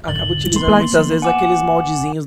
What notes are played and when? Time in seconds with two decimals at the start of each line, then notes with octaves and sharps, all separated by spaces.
0.08 E1 G#2 D3 A6 F#7 G7
0.56 A#3 B3 C6
1.22 F#5 G#5 D6 E7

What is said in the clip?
acaba utilizando muitas vezes aqueles moldezinhos